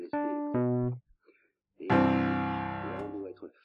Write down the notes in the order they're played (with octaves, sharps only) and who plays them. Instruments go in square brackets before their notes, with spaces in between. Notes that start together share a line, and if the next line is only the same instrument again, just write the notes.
[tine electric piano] D4
B2
[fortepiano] C2 G2 E3 C4